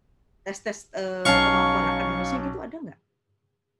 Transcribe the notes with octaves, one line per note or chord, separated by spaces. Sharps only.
B1 C#4 F5 A5 C#6